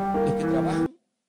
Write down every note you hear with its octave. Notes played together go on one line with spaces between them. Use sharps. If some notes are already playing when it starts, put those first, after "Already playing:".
Already playing: G3
A#3
E3
E3